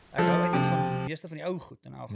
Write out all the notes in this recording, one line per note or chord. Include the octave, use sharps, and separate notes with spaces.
F3 A4
C3